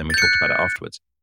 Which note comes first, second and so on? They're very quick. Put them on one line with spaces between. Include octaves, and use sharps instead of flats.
A6 G6 C#7 F#6